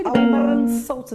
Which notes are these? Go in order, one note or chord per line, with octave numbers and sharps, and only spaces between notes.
A#3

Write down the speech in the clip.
اللي يمرن الصوت